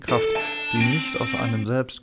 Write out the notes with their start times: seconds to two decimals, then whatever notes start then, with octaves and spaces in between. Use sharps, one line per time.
0.09 A4
0.36 D4 A5
0.81 C4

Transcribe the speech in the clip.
Kraft, die nicht aus einem selbst